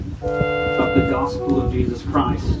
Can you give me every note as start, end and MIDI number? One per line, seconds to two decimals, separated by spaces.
0.23 1.15 50
0.23 1.66 71
0.23 1.32 77
1.39 1.70 66